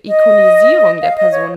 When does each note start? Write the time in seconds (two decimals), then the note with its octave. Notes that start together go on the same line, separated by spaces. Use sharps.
0.08 D#5
1.02 F5
1.17 D#5
1.32 C#5